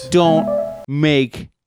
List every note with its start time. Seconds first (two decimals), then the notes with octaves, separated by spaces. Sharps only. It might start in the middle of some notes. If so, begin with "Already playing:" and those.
Already playing: C5
0.20 F5
0.25 C3 G#3 B3 G#5
0.37 E5
0.48 D5
0.58 E5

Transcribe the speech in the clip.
does- Don't make